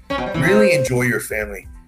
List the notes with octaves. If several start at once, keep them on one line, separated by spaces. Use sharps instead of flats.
C#4
B2
G3
E3
C3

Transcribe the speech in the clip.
Really enjoy your family.